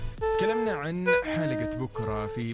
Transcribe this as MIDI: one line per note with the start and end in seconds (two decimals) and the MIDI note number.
0.22 0.77 69
1.07 1.19 71
1.26 1.81 63
1.96 2.39 69